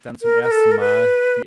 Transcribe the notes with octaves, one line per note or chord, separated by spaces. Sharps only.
A#4
A#4
A4
A#4
B4